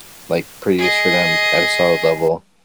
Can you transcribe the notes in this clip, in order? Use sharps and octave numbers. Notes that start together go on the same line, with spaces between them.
G#4 D#5